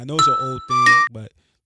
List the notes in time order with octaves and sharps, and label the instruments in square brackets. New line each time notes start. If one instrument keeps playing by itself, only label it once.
[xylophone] E6
[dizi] D6
[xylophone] A#6